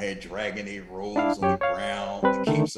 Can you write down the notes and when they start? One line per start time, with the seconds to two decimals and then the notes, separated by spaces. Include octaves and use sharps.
1.16 D4 E4 F5
1.41 F#2 G4 C#5
1.61 C#5 F5
2.23 G3 C4 B4
2.47 D3 D#3 A3